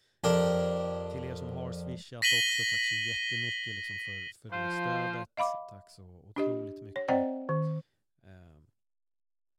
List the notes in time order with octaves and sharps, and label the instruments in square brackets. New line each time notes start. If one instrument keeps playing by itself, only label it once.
[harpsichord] F2 D4 G4 A#4
[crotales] A#6 B6 D#7 F#7 G7
[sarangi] F3 [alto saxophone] F4 [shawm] C5
[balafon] D#5 F5 B5 D6
D4 G4 D#5
C#5
C4 C5 D5 D#5 F#5 G5
D#3